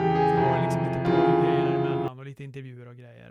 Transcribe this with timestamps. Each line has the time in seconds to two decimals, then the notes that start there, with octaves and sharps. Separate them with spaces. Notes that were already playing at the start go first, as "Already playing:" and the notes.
Already playing: E2 C#3 E3 G4
0.15 G#4
0.37 F2 C3 E3
1.05 F2 C#3 E3 F4